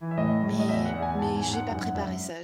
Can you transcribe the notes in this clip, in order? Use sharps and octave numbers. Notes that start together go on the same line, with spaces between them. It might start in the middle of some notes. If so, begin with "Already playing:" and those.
Already playing: E3
E5
A2 D#5
A2
D#5
E2 E5
F#5
E2
G#5
G#2 A5
G#5
G#2
F#5
F#2 F#5
F#2 E5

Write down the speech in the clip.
Mais, mais j'ai pas préparé ça.